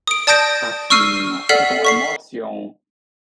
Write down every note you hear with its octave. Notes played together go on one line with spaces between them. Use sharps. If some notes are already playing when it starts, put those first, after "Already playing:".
D#6 D7
D5 A5 D#6 G6 A#6 D7
C#6 E6 F6 C7 D#7
A4 D5 F#5 F6 B6 C7
C#6 B6 C7